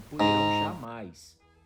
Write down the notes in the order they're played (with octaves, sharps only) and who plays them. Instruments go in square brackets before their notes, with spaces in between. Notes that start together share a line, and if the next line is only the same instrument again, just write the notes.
[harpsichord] G#2 [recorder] A#5